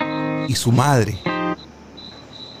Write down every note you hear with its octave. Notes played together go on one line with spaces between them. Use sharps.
D#3 C4 D#4
F3 D#4 G4 C5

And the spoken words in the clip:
y su madre.